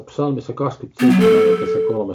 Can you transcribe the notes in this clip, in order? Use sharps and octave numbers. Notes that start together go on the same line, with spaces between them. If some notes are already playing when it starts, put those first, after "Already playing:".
B3
F#3
A4